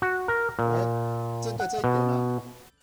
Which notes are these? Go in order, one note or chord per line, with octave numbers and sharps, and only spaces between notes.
F#4
A#4
A#2
F#5
B2